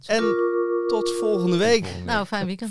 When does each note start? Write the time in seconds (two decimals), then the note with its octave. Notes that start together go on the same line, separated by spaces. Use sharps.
0.19 F4 A#4 C#6 D6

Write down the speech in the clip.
En tot volgende week. Nou, fijn weekend.